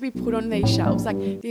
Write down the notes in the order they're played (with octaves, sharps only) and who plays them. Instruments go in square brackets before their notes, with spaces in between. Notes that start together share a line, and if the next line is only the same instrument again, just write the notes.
[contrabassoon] B1
F2
[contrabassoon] F1 [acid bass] A2
[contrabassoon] A#1 [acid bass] G3
[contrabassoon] G2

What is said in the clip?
be put on these shelves. Like the